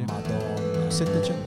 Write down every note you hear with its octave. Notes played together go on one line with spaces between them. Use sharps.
E2 A3
E2
E2
E3
E2
E3
G2 A3
C4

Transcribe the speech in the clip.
madonna. 700